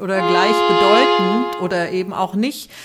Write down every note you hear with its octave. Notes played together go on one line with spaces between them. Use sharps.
F4 G#4